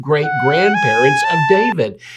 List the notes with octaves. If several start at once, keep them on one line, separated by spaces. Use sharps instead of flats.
F#5
G#5
A5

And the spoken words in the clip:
great grandparents of David.